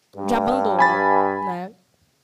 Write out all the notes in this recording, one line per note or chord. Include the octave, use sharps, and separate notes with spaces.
G2
G#5 B5 A6